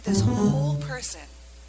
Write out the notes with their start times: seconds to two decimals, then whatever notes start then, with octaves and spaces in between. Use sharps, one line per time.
0.07 G3
0.17 A2
0.27 B3
0.37 G#3
0.47 D3